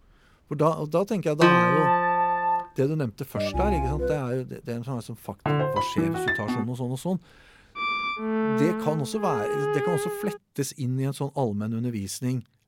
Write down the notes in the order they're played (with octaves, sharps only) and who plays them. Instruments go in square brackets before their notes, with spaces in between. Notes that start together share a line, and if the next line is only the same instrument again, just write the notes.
[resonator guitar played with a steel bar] F3
[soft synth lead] A5
[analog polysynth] G2 D5 [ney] D#5
[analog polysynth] C2 F4 [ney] G#5
[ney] B4
[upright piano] D3
C5
B5
E3
F#4
A6
B2
[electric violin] D6
A3
G#4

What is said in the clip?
For da, da, tenker jeg da er jo det du nevnte først der, det er jo det, det er en sånn fakt, Hva skjer hvis du tar sånn og sånn og sånn? Det kan også, være, det kan også flettes inn i en sånn allmenn undervisning